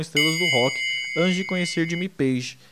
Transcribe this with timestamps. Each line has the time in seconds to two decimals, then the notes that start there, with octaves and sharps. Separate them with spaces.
0.17 C7 C#7 F#7